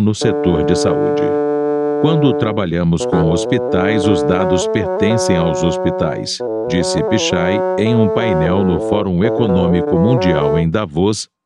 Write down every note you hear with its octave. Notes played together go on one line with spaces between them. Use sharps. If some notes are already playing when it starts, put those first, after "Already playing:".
D3
B2
F#2
A2
B2
D3
D3
F#3
A3
F#3
A3
F#3
B2
A2
B2
F#3
A3
F#3
E3
F#3
A3
F#3
A2
F#2
A2
A2
D3
B2
D3
D3
E3
F#3
A3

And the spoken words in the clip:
no setor de saúde. Quando trabalhamos com hospitais, os dados pertencem aos hospitais, disse Pichai em um painel no Fórum Econômico Mundial em Davos,